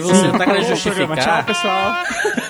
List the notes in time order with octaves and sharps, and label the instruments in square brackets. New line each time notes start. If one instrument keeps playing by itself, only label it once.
[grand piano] F#3
[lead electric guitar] F4